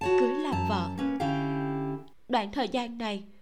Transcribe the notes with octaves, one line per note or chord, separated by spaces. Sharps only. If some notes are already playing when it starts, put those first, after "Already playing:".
F#4 C#5 A5
F#2 A5 A#5
A#3 C#4 B4
D3 C#4 E4 G4 F5 G5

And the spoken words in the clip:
cưới làm vợ. Đoạn thời gian này,